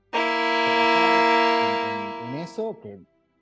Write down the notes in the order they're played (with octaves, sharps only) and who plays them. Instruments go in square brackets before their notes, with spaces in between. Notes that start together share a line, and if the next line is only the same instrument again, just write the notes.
[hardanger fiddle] A#3 E4